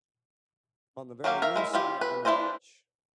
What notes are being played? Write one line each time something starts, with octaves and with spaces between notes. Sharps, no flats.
F#3 A#3 G4 F5
A#4 E5 F5
G#3 E4 E5
E4 F4 G4
B4
D4 E4 F4 C5 D#5